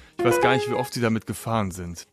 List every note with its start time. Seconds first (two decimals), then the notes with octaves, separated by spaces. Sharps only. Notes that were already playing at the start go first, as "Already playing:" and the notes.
0.19 F4
0.31 B4
0.43 G#4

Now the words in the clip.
Ich weiß gar nicht, wie oft sie damit gefahren sind.